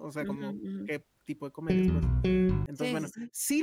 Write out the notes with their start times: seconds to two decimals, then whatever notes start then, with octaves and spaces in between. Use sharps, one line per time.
1.70 F#3
1.88 E2
2.02 B1
2.24 F#3
2.49 G1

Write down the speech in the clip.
O sea, como qué tipo de comedias, pues. Entonces, bueno, sí.